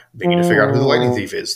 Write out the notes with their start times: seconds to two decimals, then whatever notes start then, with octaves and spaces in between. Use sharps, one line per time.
0.24 F3
0.56 C#3
0.87 B2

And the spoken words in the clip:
They need to figure out who the lightning thief is.